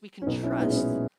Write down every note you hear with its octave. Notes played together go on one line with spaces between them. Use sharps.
C#4
B1 B3 D#4
C#4 E4
A#2 G#3 B3 D#4
C#4
B3 D#4